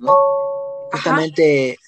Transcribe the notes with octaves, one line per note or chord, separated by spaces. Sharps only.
C#5 A5 C#6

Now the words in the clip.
¿no? Justamente